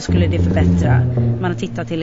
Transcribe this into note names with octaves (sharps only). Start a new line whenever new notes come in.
F2
F#2
F2
F#2
F2
B2
A#2